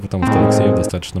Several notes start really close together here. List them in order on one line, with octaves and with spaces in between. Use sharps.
C4 A2 G#3 D#3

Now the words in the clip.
потому что Алексеев достаточно